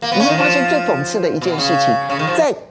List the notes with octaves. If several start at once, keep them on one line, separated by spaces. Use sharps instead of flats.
A#3
B3
C#4
D#3
F3
B2
C#3
C#3
D#3
F3